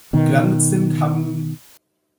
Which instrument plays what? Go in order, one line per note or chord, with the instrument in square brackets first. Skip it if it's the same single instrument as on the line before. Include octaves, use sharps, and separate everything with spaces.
[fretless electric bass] B2 D#3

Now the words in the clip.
gelandet sind, haben